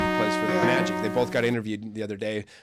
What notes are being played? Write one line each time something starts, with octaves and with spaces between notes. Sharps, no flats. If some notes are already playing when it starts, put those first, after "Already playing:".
Already playing: F#3 D#4
F#3
F3
F#3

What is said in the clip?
He plays for the yeah. Magic. They both got interviewed the other day